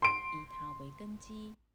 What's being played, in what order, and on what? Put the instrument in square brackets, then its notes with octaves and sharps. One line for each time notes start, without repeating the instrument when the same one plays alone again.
[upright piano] C6 D7